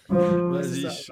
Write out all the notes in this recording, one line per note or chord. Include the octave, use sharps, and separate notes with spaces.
F3